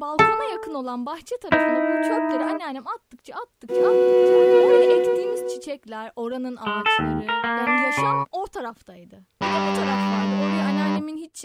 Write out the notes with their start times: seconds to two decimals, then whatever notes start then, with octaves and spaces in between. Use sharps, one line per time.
0.19 A4
1.52 D#4 E4
3.71 F#4 B4
6.67 G#3
6.86 A4
6.99 D#2
7.29 A#4
7.44 A#3
7.67 D4
7.97 C#3
9.42 G2 G3